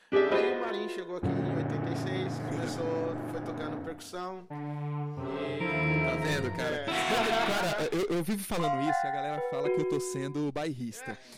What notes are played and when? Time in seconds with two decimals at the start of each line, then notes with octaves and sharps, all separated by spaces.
0.12 D4 G4 G#4 D5 E5
0.31 F4 F#4 G#4 B4 C5 D#5
1.23 F#2 A#2 D3 F#3
4.50 D3
5.17 F#2 C3 G#4 C5 E5
5.60 D#2 D#3 F3 E4 A#4
6.21 G2 A#5
6.88 E4 F#4
8.60 F5 C6
8.86 F#5 G5 A6
9.38 B4
9.65 F#4